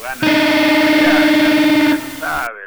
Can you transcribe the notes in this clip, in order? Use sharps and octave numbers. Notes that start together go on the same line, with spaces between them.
D4 D#4